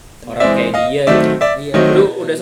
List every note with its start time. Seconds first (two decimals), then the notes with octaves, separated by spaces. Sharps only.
0.40 E3 G#3 C4 D5 E5
0.74 D#5 F5
1.07 D#3 F#3 A3 C4 D5 E5
1.41 D5 E5
1.74 D#3 F#3 A3 C4 C#5 D#5